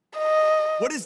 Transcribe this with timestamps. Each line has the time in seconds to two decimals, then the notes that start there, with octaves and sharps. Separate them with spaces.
0.18 D#5